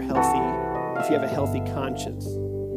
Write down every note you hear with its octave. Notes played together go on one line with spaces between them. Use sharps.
E3 F#4 A4
D#5
E5 F5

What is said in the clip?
healthy, if you have a healthy conscience,